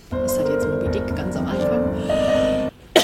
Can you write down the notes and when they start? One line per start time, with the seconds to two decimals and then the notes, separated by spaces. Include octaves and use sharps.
0.12 G1 C5
0.28 C5
0.36 D3
0.45 A#4
0.62 G1 C5
0.86 G1
1.10 G1
1.35 F2
1.50 C5
1.60 D3 D5
1.84 G1
2.09 G#1 D#5
2.19 D5
2.28 D#5
2.34 G#1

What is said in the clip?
ist das jetzt Moby Dick ganz am Anfang?